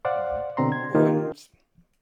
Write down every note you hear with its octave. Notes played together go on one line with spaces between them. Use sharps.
C5 D5 F5 F#5
B2 D3 C4 A#5 C6
G#6
D#3 A#3 D#4 F4 G4